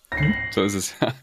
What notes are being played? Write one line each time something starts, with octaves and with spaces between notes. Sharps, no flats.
A#6
C7
F#7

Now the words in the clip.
Hm? So ist es, ja.